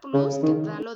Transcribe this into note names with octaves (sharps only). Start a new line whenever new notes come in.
C#3
D#3